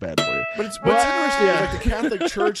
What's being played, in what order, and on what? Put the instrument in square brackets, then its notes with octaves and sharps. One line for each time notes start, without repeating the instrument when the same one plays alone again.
[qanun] E5
[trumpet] C#4